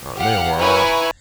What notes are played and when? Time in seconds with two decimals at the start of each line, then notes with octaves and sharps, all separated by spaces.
0.15 G4 F5 F#5
0.58 E4 B4 G#5 A#5 B5 C#6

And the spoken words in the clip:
那会儿